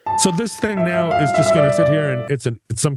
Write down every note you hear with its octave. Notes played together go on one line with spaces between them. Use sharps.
A5
E5
E5
F5
E5
E5
D5
D5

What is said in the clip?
So this thing now is just going to sit here and it's an it's some